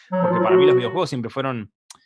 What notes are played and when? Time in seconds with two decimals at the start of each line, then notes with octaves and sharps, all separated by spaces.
0.12 F#3
0.21 F3
0.30 F4
0.39 F#3
0.49 F#4